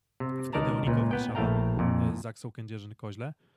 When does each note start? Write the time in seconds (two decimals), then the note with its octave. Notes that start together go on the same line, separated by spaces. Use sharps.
0.20 C3
0.53 C#2 D#3 A#4 D5 A5 A#5
0.87 C#2 A#2 B4
1.11 B3 G5
1.35 A#1 A2 A3 F5 G5 A#5
1.79 F2 A#2